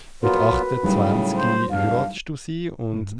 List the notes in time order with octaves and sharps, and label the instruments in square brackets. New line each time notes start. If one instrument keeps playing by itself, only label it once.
[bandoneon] F#3 B3 F4 [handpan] F#4 A#4 [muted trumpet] B4
[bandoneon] A2 C#3 [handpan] F#3 G3 D#4
[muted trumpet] C5
[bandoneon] E2 G2 [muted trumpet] F5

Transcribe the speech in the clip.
Mit 28 heiratest du sie und mhm.